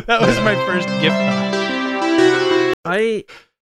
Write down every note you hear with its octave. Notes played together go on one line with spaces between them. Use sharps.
E4 C5
C3
C3
G3
C3 C5
G3
E5
G3
D5
E4
E4 G4
C4
G3
E4
C3 F#4
C4
E4